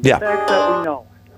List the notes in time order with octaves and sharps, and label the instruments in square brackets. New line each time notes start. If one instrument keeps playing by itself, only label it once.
[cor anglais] D4 [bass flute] G4 [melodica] G#4 D#5
[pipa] D4 [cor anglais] C5